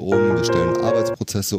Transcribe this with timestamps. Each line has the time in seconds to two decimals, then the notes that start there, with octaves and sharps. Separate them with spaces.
0.12 A#2 A#4
0.30 A#2
0.49 A#2 C5
0.68 A#2
0.86 A#2 C#5